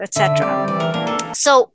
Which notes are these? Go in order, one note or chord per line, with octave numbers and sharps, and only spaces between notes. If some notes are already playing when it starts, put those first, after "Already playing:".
D3 E5
G3 C4 G4 D5
E3 D5
A#4
A#3 D4 A#4
A4